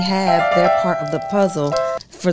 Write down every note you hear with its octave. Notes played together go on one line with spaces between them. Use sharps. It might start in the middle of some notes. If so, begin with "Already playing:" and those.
Already playing: F5 A5
E5 G5
D5 F5
D5 F5
E5 G5
C5 E5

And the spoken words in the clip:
have, they're part of the puzzle for